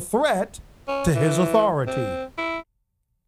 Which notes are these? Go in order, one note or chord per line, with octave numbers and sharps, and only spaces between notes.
C#4
E3
C4
E4